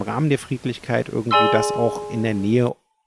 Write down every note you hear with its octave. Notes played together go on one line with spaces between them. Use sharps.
G#4 D5 G#5 C6 E6